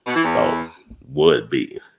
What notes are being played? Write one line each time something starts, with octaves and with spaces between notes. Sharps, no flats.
B2
E3
E2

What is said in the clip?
thought would be